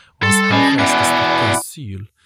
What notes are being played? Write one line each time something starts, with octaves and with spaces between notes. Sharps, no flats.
G3 A4 C6
C#4 G#4 B4 D5 D#5 A5
E2 B2 E4 D5 F#5 G#5